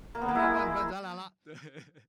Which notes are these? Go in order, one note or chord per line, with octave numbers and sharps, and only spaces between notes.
A#3
B3
A#3
E4
G#3